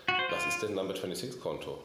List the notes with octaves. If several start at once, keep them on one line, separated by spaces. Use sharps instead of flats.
F#4
C5
F4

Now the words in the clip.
Was ist denn ein Number 26 Konto?